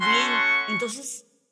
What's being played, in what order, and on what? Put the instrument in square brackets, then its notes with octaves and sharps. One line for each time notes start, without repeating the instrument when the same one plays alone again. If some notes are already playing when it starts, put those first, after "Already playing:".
Already playing: [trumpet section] A3 C#4 F#4 C6
C#6